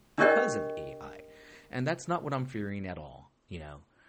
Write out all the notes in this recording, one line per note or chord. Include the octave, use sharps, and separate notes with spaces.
D4 G4 A#4 C#5 D#5 G5